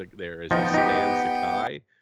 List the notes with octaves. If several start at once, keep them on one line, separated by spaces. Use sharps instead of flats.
F3 B3 D#4 G5
D#4 G4